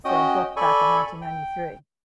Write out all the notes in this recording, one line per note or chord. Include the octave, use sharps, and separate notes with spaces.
C#4 F#4 D#5 G5 D#6
A4 D5 G#5 B5 C#6
G5